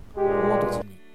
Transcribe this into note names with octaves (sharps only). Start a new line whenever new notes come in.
G2 A#2 G#3 G4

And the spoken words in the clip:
法土寺に